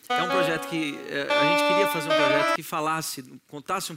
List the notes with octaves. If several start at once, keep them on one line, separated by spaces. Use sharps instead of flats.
B3
C#4
D4
D#4
D4
D#4
E4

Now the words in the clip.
é um projeto que eh, a gente queria fazer um projeto que falasse, contasse um